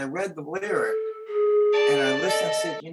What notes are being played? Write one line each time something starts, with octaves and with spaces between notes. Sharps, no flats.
A4
G#4
D5 A5
A4 D#5